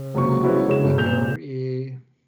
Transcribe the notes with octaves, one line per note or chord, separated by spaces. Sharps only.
C#2 C3 F#3 A#3 C#6
F3 G#3 B3 C#4 E4 F#4
C#3 G#3 C#5 E7
G1
A#2 G6 F7